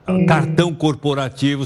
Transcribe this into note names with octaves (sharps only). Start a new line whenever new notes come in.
F#3
E3
D#3